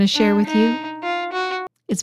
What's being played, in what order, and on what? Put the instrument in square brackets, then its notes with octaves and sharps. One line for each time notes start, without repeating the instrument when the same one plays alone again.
[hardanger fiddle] D4
D#4
F4
F#4